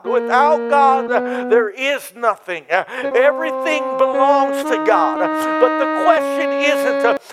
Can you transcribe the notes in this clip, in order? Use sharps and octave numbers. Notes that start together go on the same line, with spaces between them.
A#3
B3
C#4
C4
C#4
D#4
D#4
D#4
C#4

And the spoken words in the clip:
God. Without God, uh, there is nothing. Uh, everything belongs to God. But the question isn't uh,